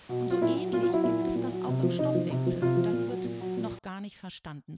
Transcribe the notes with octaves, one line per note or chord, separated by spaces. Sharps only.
B2
F#3
F4
A#2 E4
F#3
A#2 F4
F4
F#3 E4
A#2 E4
F#3
A#2
F#3
C3
F3
C3 D#4
F3
C3
F3
C3 F4
F3
A#2
F#3
A#2
F#3
A#2